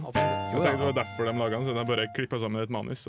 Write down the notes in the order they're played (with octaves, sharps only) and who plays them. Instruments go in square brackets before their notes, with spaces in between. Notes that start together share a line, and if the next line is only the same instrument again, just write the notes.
[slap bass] G2 [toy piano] E4 D#5 D#6 [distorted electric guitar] F5 [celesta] A5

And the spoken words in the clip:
Absolutt. Ja. Jeg tenkte det var derfor de laga den, så de bare klippa sammen et manus,